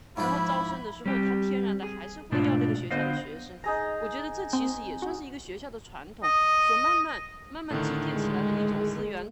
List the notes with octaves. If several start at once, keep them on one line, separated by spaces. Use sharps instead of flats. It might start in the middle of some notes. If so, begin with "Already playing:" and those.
G#2 F3 E4 G5 B5
G3 C4 G4
G#4
G#2 B2 A3 D4 F4
D3 B3 C5 D#5 F5
D#4 G#4 A#5
C4
F#4
D#5
A2 D3 D#3
G#3